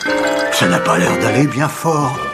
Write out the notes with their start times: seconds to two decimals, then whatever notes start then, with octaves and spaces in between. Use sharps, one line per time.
0.05 D4 D#4 G#4 C5 D5 A#5
0.24 D5 E5 G#5
0.46 A6
0.62 C5 D6 E6 F#6
1.07 C4 F4 G4 C5 C7
1.26 C#4 D5 F#5 G#6 D7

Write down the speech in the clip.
ça n'a pas l'air d'aller bien fort.